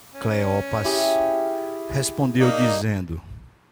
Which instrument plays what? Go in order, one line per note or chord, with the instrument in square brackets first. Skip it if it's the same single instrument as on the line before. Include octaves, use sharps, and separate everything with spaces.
[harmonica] C#4
[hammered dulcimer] E4 G4 G#4
[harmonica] A#3 D4 D#4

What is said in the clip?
Cleopas, respondeu dizendo: